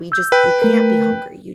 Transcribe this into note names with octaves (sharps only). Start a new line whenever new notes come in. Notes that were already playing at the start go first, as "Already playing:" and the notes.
E6 G6
B4 G5
A3 A#4